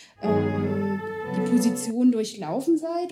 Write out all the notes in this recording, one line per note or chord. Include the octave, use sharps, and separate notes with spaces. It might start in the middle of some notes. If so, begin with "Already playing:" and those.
G2 D#3 F#3 B3 G#4
A4
C#3 F#3 B3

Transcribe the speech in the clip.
ähm, die Position durchlaufen seid?